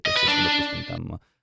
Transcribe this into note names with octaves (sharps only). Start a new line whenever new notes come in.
D#5
B4
D4